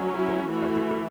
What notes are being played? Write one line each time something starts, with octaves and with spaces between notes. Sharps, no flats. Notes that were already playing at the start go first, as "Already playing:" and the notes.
Already playing: F#3 C#4
E4
E3 A3 E4 F#4